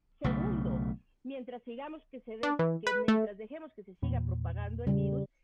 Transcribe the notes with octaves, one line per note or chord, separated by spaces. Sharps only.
B1 C#3 A3
D4
E3
B4
A3
E2 A#2
C#3 G3